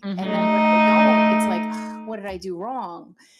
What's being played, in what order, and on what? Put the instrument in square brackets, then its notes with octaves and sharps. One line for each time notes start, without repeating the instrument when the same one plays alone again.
[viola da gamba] A3 D#4